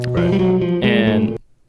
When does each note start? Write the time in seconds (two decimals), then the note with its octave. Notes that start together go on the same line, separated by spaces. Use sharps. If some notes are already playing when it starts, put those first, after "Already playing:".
Already playing: B2
0.17 F3
0.32 G3
0.39 F#3
0.62 F3
0.84 A#2 G#3
1.07 A3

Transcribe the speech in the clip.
Right. And